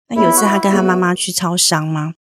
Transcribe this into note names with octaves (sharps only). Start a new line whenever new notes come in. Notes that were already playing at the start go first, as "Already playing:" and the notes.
B3 E4 G#4 C#5 E5
F#4
E4
E4
B3 F#4 G#4 C#5 E5